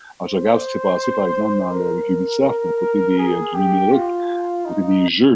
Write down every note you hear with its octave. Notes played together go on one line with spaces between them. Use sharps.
C5
A#4
G#4
G4
F4
D#4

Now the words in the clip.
Alors, je regarde ce qui s'est passé, par exemple, dans le, avec Ubisoft, d'un côté euh, du numérique, du côté des jeux.